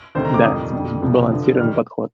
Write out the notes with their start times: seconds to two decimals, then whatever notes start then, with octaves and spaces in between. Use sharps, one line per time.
0.15 D2 C3 D#3 C5
0.25 A#5
0.34 D6
0.44 F2 D#3 G3 D#6
0.73 F2 D3 G3
1.02 C2 C3 F3
1.31 G2 D3 F3
1.59 D#3 G3 F6